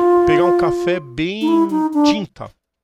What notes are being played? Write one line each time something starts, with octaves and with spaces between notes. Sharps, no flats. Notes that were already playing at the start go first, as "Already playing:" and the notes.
Already playing: F4
D#4
E4
D#4
D4